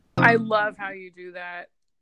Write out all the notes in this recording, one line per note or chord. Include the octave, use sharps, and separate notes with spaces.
C3 F3 C4 D#4 D#6
D#6